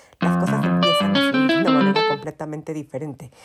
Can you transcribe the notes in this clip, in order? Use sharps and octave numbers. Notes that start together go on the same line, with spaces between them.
F2
C#2
F2
D5
G2
C#4
C4
E4
C4
G3
A4